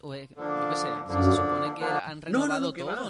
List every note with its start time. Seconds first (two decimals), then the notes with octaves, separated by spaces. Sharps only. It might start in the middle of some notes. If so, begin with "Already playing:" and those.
0.36 D3 F3 A#3 D4
1.08 F#2 D3 F3 A#3 D4
1.80 D3 F3 A#3 D4